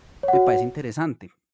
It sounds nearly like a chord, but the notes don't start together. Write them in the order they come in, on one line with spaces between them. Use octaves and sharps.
C#5 F#5 F#4